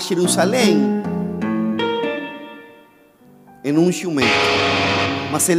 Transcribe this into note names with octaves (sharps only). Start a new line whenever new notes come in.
B1
G#3
F2
A2
A#4
D4
G2 C#3